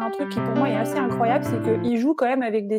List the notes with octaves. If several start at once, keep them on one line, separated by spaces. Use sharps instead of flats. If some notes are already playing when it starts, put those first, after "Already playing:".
G4
G3
C3
D4
G4
G3
C3
D4
A2
F3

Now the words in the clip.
un truc qui pour moi est assez incroyable, c'est qu'il joue quand même avec des